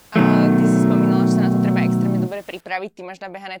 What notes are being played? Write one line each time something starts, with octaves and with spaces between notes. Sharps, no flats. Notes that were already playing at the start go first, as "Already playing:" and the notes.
B2 D#3 F#3 A3